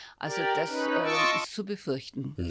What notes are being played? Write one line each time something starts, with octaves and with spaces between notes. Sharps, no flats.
G4 A#4 D5
C#4 D#4 B4
F4 D#5 A5 C#6 D6 E6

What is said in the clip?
Also das äh, ist zu befürchten, mhm.